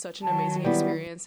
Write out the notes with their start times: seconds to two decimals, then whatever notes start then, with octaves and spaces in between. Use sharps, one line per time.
0.23 D#3 F#3 A5
0.64 G3 B3 E4